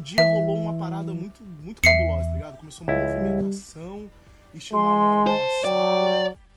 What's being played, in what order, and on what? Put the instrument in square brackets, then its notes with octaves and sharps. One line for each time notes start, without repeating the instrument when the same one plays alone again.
[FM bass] E3 [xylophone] E5
[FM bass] E2 [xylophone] E5 C7 C#7
[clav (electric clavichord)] C#2 E4
[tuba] G3
[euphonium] G#3 [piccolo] C6
[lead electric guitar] C5 [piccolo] A5
[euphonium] F#3 [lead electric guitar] D5 [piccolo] G5